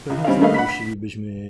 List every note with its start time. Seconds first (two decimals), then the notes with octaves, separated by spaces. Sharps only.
0.10 C#2
0.24 G3 C4 C#4 D#4 F5
0.41 G3 A3 A#3 B4 D#5 F5
0.54 F#5 B5 B6
0.69 B6